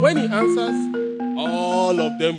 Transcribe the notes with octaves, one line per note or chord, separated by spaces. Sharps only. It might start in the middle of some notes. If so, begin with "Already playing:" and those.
Already playing: E3
A3
F4
B3
A#4
B3
A#3
A#3
A#3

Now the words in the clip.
when He answers, all of them